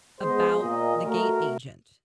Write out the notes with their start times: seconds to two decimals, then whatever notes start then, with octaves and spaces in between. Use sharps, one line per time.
0.21 G#3 B3 G#4 C5 D#5
0.58 A#2 D#5
1.04 A3 F#4 A#4